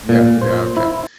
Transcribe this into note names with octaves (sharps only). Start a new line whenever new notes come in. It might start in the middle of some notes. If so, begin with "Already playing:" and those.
A#2
C5
E4